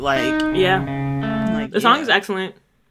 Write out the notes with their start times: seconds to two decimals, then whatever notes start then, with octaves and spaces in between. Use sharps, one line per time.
0.16 D#4
0.52 C#3
0.87 C#3
1.23 A3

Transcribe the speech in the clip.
Like, Yeah, like the song is excellent.